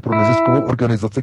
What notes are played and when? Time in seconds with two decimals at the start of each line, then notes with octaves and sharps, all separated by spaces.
0.12 E4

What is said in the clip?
pro neziskovou organizaci,